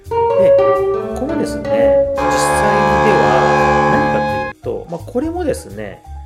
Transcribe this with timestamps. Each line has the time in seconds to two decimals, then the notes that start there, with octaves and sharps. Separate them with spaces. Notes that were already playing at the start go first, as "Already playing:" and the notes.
0.11 A#4
0.30 C#5
0.58 G4
0.94 A3
1.29 D4
1.65 C#4
2.17 D2 C5 G#5